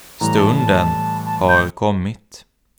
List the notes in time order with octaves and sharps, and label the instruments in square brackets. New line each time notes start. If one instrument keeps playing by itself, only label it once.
[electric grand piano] A2 E3 G3 [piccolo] A#5
[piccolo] A5
A5
A5
G6